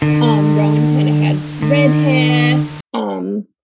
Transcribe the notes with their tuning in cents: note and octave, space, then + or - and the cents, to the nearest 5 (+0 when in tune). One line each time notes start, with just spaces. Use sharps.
D3 +35
D3 +45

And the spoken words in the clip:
Um rowan kind of had red hair. Um